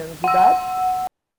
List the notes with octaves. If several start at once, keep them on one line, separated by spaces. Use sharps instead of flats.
F#5 E6